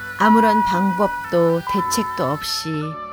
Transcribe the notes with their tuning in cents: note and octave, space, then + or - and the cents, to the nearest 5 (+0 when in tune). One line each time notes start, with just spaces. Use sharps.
B5 -40
B5 +25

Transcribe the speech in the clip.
아무런 방법도 대책도 없이